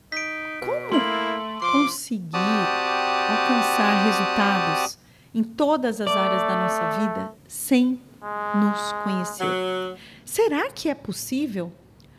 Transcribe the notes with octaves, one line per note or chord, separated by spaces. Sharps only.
D#4 B6 D7
B2
A3 A#3 E4 C6 F#7
F3 C6 D6
C4 F#4 G4 D5 A5 D#6
A3 D5
G#3
F#3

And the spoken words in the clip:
como conseguir alcançar resultados em todas as áreas da nossa vida sem nos conhecer? Será que é possível?